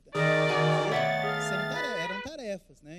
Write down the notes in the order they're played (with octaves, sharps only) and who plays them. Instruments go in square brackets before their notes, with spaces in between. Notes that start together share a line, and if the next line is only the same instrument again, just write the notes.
[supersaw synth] D#3 [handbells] G#4 A#4 D#5 [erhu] D5
[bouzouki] F#4 F#5 G#5
[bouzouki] D#3 A3 B3 [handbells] C#5 E5 F#5 [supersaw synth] A6
[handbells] G#4 [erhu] F5
[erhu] B4